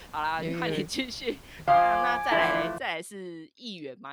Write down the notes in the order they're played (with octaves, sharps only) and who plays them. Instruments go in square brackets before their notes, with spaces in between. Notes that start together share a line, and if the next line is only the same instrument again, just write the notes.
[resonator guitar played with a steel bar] F3 C5 F5 [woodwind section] G#5 D6
[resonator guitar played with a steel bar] E3 F3 A3 [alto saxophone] E4